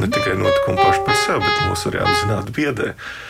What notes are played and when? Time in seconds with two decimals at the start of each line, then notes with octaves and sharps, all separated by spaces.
0.12 D5
0.44 C#5
0.77 G4
1.08 G#4
1.41 G#4
2.05 G#4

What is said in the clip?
Ne tikai notikumi paši par sevi, bet mūs arī apzināti biedē.